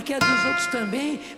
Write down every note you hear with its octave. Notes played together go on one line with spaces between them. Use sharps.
F4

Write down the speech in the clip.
quer dos outros também,